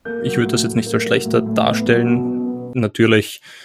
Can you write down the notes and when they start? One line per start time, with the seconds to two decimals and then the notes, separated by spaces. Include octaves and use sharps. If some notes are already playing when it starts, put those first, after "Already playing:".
0.05 A#3 G6
0.26 F#3
0.46 A2
0.65 A2
0.86 A#3
1.06 F#3
1.25 A2
1.46 A2
1.66 B3
1.86 F#3
2.06 B2
2.25 B2
2.46 B3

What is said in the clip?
ich würde das jetzt nicht so schlechter darstellen. Natürlich